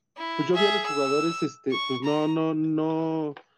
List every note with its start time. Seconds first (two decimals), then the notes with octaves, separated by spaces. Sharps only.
0.17 E4
0.55 G#4 E5
0.86 E6
1.71 C#6
2.04 A#5